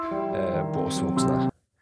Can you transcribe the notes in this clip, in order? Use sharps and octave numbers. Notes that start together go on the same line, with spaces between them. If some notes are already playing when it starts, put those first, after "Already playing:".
Already playing: E4 C6 E6
G3
G3
D#3
C4
F#3
C3 C6 E6